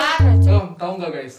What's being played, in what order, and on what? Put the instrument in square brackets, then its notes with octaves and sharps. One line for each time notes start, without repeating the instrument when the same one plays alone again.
[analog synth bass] F#2